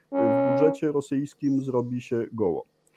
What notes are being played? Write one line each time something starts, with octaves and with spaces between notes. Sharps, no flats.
C#4